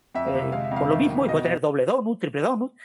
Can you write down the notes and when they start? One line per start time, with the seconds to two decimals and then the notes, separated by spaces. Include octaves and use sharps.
0.15 F2 E5
0.27 F5
0.34 C3 E5
0.52 G#3 F5
0.65 E5
0.71 F2
0.76 F5
0.90 D#3 E5
1.10 F2
1.29 B2 D#5